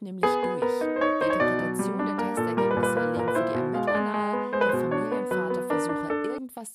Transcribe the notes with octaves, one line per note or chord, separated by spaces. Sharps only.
B3 G#4
B3
B3 A#4
D#4
C5
D#4 C#5
D#4 C5
C#5
B2 D5
F#3
G3
D4
A#3 A#4
A#2 A4
G3 A#4
B4
A#2
B4
A#3 B4
A#2 A#4
B4
E4 C5
B2
G#3 F5
D5
G#3
G#3
B3
G#3 C5
B4
B2 C5
D4 C#5
B3
F#3 B4
B3
D4 A#4
D4
D4 A4